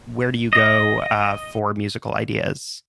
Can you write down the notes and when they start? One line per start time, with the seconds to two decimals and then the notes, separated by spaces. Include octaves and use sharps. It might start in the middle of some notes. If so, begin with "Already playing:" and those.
0.53 D#5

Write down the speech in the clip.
Where do you go uh, for musical ideas?